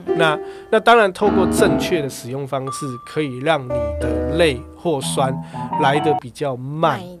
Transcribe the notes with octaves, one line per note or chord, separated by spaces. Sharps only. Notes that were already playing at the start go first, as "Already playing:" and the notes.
F4 G4
D#2 G#2 G#3
C#2 C3 A3
D6
D#2 D4
B2 D#4 F#6
E2
D#2 B2
F2 G3 D4 A#5
G#2 E4 A4 F#5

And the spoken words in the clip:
那那当然，透过正确的使用方式，可以让你的累或酸来的比较慢